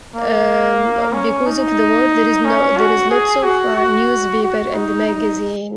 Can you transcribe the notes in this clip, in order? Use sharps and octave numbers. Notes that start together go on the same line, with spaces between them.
A#3
C#4
D#4
C#4
F#4
G#4
F#4
F#4
F#4
D#4
D#4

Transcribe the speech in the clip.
Um, because of the war, there is no, there is lots of uh, newspaper and magazine